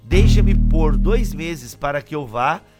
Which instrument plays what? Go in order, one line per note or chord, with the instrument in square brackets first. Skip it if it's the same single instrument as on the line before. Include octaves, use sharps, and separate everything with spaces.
[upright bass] D#1 G3